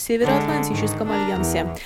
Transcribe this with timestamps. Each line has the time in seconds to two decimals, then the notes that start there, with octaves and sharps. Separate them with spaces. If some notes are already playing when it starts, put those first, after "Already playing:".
0.23 D3 G#3
0.71 G#2 D#3
1.07 D4 A#4
1.37 E2